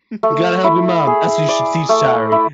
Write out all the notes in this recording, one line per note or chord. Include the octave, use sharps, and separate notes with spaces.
A3
E4
G#4
D5
A3
E4